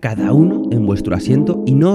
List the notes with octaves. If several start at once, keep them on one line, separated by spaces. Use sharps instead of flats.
G3 G#3 C4 D#4 B4
C#4 E4 G#4
G#3 F4 A4